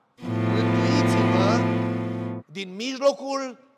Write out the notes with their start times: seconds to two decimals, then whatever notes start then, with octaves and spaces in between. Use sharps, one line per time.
0.23 A2 F3 B3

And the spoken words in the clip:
mântuiți-vă din mijlocul